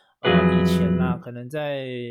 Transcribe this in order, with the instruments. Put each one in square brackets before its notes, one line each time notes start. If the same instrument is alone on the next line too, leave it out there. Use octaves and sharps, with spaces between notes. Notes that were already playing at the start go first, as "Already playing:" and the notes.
[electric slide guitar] F2 B2 E3 F#3 G#4 B4